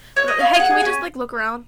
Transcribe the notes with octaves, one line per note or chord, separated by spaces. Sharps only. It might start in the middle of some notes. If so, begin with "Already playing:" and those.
C#5
D#5
C#4 F5
G#4 F#5
G#4
G#5
C#4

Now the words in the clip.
Hey, can we just like look around?